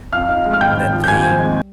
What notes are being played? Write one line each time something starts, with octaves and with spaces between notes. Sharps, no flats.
F2 F5 F6
D#4
G#3
F6
G#1 G5 G6
G#1
F3
G6
D#2 G#5 G#6
C4
G#3